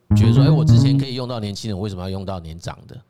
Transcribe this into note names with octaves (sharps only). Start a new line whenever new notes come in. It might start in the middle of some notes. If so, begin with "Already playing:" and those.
G#2
A#2
C#3
D#3
A#2
C#3